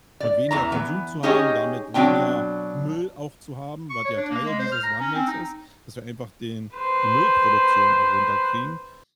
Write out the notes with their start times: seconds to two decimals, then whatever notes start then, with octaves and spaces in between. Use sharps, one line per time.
0.20 D5
0.51 E2 E3 A#5
0.72 E3 B3
1.23 C#4 D#4 G4 G#4 C#5 D#5
1.94 B2 F#3 C4 D4 G5
3.90 C#6
4.05 C#5
4.17 D4
4.30 A#3
4.46 G#3
4.59 C5
4.72 F6
4.83 A#5
5.01 C#4
5.14 C4
5.27 D#4
6.76 B4 C5